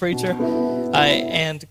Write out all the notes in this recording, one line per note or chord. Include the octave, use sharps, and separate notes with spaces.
B2
B3 E4
B2
B3 E4